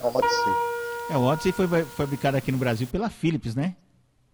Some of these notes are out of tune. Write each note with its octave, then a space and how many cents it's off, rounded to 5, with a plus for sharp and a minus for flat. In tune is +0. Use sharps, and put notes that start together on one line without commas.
A#4 +25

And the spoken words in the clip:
Odyssey. É, o Odyssey foi fabricado aqui no Brasil pela Philips, né?